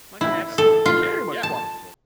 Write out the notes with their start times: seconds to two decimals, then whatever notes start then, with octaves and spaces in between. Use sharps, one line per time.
0.21 E4
0.58 A4
0.86 F4
1.43 A5